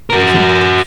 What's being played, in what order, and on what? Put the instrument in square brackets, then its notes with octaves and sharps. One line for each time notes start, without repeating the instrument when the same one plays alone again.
[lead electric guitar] F#4 A#4